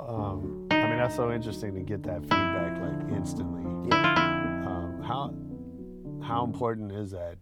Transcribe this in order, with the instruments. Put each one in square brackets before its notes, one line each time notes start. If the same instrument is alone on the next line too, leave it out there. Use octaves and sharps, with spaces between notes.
[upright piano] D2
F#3
[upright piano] D3 [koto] D#4
[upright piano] D2
D2
F#3
D3
D2
[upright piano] F2 [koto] E4
[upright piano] F3
D3
F2
F2
F3
[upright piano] D3 [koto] E4
[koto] F4
[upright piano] F2 [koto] E4
[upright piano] F2
F3
D3
F2
B3
F#3
D3
F#2